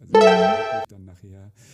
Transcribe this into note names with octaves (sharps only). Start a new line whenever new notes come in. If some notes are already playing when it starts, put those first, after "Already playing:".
A4
E5
G5